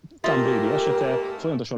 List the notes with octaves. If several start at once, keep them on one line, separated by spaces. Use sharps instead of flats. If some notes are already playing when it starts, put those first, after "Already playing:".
G#2 A3 A#3 F4 G4 A#4 D#5 E5